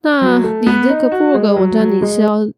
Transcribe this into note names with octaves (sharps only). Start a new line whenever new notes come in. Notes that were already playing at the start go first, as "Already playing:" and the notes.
F#3
A3
B3
D#4
F#4
G#3
F#3
F#3
G#3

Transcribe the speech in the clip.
那你这个部落格文章你是要？